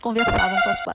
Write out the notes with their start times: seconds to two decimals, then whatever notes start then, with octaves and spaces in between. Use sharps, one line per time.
0.19 F5
0.38 F#5
0.57 F5